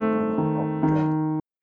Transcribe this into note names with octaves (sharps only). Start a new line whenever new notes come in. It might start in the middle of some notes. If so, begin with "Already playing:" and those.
Already playing: D#3 A3 C4
D#3
D#3